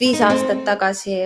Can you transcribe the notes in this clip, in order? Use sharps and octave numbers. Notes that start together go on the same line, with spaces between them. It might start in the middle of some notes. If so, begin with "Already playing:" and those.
C4
D#4
A3
C4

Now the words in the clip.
viis aastat tagasi